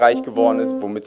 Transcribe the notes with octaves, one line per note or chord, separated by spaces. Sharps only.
C4
C4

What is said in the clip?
reich geworden ist, womit